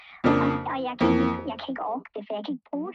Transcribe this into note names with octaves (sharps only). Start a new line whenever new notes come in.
F2 C#3 F3 A#3 D4
F2 E3 A#3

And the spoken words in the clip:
og, og jeg, kan ikke, jeg kan ikke orke det, for jeg kan ikke bruge